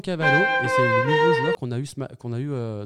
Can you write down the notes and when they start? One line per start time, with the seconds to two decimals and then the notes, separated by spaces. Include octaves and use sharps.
0.22 C5 G5
0.65 C5
1.08 A#4 A#5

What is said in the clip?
Cavallo et c'est le nouveau joueur qu'on a eu, ce ma- qu'on a eu euh,